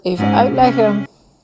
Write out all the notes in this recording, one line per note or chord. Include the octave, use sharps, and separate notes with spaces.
G#2 C#4
C3 C#4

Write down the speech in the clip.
even uitleggen.